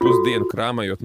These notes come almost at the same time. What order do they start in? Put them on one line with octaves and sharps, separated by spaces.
F4 F#4 A4